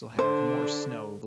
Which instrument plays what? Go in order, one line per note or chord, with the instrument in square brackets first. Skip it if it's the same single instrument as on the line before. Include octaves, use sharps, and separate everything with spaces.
[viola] D3 D4 [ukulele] C5